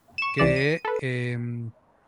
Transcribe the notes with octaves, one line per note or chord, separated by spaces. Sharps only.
C#6 E7
C#2 E3 D5 E7
D#7
A4 B4